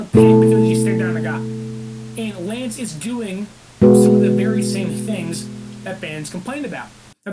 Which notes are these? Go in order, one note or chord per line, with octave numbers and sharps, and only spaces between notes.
B2 A3 E4 A4
B2 G#3 B3 F#4 B4